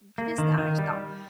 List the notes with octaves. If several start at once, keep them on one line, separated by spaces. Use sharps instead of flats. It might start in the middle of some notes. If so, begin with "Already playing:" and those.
A#3
D#3
D#3
G3